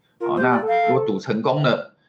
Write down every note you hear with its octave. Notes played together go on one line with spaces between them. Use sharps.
F4 A#4
C5
G4
D5
A4
F5
A4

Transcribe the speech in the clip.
哦，那如果赌成功了。